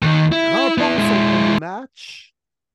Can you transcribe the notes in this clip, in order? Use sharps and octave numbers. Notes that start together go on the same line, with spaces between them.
D#2 D#3
E4
B3 E4
G#3 E4